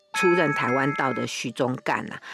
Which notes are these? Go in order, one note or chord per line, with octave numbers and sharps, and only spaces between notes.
A5 E6 G#6 C#7 D#7
C7